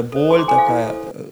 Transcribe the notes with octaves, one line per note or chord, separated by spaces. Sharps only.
A4 C5
E4 C6
D6
A4 C5 G#5
F5
E4
A4 C5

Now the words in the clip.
боль такая, э,